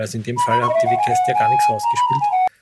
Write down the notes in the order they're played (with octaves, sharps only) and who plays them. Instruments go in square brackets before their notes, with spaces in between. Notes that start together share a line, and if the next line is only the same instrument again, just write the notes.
[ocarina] B5
B5
C#6
D#5
E5
F#5
G#5
F#5
G#5
A#5
B5
A#5
G#5
F#5